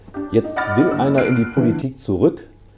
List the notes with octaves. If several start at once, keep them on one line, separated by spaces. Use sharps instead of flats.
D4 G4
D#4
D#5 F#5 B5 D6 F6 A6
F#1 D4 E6
F6 F#6 C7 D7
D3 E3